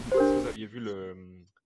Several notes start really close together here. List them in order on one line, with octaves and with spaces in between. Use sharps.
C5 G4 A#4 D4